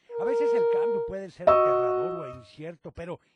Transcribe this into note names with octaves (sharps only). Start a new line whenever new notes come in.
A#4
F#4 D#5 C#6 E6